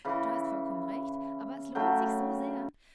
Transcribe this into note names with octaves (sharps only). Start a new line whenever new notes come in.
C#3 E3
C#3 F#3 A3 G5